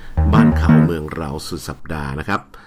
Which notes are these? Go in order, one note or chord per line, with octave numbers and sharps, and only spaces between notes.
D#2
D#3 A#3
D#2
D#3 A#3